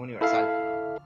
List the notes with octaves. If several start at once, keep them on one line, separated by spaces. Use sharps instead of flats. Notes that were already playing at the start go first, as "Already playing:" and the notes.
E4 A4 E5 F5